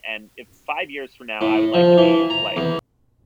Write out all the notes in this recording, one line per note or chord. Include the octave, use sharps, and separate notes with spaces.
A2
F3
E3
A#5
E2